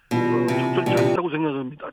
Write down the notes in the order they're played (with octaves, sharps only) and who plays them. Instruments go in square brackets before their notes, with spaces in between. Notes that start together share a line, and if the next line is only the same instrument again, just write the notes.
[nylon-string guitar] B2 [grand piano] E3 G3 D4 F4
[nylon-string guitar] C3
[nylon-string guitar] B2 [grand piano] E3 G3 D4 F4
[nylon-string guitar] C3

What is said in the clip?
어, 적절치 않다고 생각합니다.